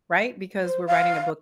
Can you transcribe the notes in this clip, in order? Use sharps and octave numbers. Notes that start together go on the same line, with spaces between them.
C5
F5